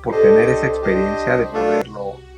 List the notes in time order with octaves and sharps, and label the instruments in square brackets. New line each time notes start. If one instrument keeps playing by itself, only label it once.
[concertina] D4 G4 C5 D#5 [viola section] A4
[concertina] D4 G4 C5 D#5
A3 D4 F4 A4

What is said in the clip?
por tener esa experiencia de poderlo